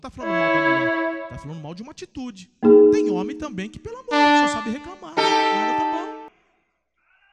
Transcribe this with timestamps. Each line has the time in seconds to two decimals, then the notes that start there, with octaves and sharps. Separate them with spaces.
0.24 E4 C#5
2.63 A#3 D#4 G#4
4.12 D4
5.17 D#4 G4 A4